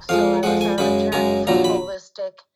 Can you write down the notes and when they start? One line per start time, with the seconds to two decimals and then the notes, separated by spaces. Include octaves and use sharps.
0.09 F2 F3 G#3 F5
0.43 F2 F3 G#3 F#5
0.61 G#5
0.78 F#2 C#3 G#3 B5
1.12 F#2 C#3 G#3 A#5
1.47 A#1 A#2 F#3 A#5
1.64 B5